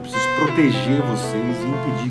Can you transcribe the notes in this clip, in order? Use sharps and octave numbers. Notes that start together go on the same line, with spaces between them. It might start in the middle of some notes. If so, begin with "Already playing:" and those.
Already playing: B3
C5
E4
C4
D4
B3
A3 E4
F3
F4
A3